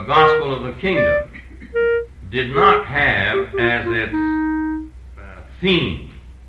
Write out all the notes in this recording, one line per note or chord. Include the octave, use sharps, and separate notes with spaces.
A#4
D5
A#4
G#4
G4
G4
F4
F4
D#4